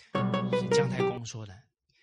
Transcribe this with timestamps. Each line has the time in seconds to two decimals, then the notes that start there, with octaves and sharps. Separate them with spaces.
0.15 B1 B2 G3 C#5
0.34 C#5
0.53 B4
0.71 A#4
1.00 G4